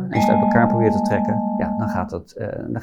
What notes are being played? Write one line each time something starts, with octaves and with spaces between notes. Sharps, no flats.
G3 G#3 A#3 D#5 G#5 A5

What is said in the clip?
En als je het uit elkaar probeert te trekken, ja, dan gaat het, uh, dan